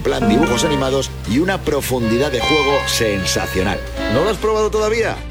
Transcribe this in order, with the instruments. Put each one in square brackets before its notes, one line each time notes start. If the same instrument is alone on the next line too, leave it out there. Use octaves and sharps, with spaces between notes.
[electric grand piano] G#3 [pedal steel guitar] A#3
[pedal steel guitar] A#4 D5
[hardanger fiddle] C#5
G5 C6
C#5
C#4 E4